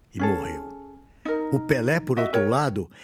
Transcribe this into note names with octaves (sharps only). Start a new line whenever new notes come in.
C#4 G#4 A4
D#4 A#4
F#4 D#5 E5
A#4 C#5 G5